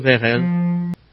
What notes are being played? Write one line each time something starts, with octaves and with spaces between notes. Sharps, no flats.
F3